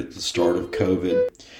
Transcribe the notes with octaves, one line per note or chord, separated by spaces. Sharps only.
F4
A4
B4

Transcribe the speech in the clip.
at the start of covid